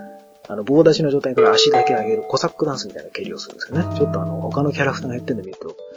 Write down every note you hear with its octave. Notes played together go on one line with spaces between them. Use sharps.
A4
F#5
G2 E3 D#4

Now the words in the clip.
あの、棒立ちの状態から足だけ上げるコサックダンスみたいな蹴りをするんですよね。ちょっとあの、他のキャラクターがやってるの見ると、